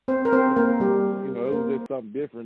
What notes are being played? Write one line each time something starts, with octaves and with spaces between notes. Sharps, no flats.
C4 C5
A#4
C4 C5
A#3 A#4
G3 G4
C5
A#3 A#4